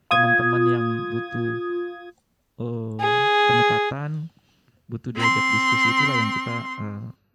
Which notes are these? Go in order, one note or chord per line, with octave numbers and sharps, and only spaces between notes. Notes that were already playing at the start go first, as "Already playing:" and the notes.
F4 D#6 G#6
G#4
C4 C6